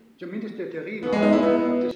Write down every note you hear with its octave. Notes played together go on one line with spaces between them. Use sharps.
B3
G#3
D#4
E4
B3